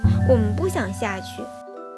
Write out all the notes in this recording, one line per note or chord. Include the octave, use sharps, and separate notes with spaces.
F#2 A2